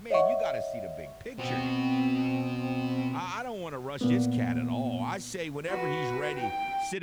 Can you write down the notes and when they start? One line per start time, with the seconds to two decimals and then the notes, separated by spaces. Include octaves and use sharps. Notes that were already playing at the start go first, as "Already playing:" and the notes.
0.11 C#5 D#5 E5 F#5 C#6
1.38 B2 C4 F#4
4.01 A#2 A#3 B3
5.68 F#4 B4
6.36 G5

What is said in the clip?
man, you got to see the big picture here. I don't want to rush this cat at all. I say whenever he's ready, sit